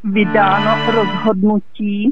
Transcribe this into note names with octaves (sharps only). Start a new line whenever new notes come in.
D3 A3 D4
B5